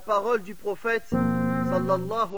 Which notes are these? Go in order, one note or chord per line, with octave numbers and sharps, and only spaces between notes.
D#2 B2 F3 A#3 C4 D4